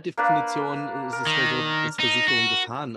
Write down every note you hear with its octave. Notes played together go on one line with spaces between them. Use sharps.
A#3 D4 B4
A#4
D#3
D#4
F#4